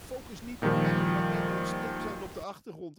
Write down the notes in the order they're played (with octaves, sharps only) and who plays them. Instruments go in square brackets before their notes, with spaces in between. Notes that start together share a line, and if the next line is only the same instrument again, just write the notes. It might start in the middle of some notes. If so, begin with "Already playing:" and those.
[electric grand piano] A#2 D#3 F3 G3